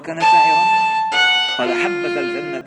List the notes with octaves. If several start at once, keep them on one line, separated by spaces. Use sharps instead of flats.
A5
F#5
F4